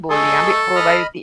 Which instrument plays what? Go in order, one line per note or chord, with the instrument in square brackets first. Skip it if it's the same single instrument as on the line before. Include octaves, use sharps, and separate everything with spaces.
[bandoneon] G#4 G#5 [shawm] A4 [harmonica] D#5 C#6 E6
[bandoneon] D#5 B5 [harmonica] D#6 F6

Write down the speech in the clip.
boleh. Ambil probiotik